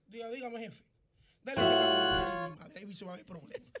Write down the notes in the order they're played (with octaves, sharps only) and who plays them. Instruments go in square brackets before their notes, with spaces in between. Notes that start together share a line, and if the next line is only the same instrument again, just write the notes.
[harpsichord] A2 E5 [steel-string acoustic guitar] G3 F#4 [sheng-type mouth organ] F4 C#5 [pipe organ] F#6